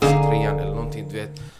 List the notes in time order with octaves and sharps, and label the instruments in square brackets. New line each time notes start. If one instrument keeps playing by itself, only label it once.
[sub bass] D#1 [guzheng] D3 A#3 D#4 [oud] G#4